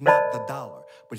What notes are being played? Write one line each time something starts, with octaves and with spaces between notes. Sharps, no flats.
A#4 C5 D5 D#5 A5 B5